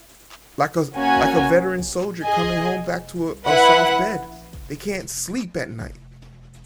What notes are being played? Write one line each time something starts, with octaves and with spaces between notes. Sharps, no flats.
A#3 C#4 F#4 C#5 G#5
G#4 D#5 G#5
E4 B4 F#5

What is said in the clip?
Like a like a veteran soldier coming home back to a, a soft bed. They can't sleep at night